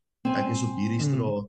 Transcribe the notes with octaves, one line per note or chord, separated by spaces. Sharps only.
C4 G#5